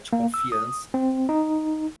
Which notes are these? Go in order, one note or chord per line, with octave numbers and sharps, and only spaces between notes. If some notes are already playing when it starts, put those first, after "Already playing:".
A#3
E6
D#6
C4
D#4